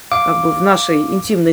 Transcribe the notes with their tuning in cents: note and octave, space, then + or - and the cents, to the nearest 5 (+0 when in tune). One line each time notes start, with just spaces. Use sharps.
F5 +0 D6 +0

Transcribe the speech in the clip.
как бы в нашей интимной